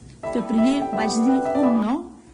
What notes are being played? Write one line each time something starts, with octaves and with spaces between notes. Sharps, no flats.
G3 E4 A4 E5
E5
G5
D3 B3 G4 E5
B4
E5
D5
E3 B3 D4 E5